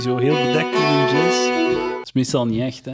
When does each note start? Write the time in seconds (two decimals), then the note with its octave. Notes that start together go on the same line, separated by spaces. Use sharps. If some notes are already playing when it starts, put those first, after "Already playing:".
Already playing: F#4
0.30 B3
0.71 A3 F#4
1.13 B3
1.54 E4
1.65 F#4
1.76 A4
1.86 B4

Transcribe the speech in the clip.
zo heel bedekt is in jizz, dat is meestal niet echt, hè.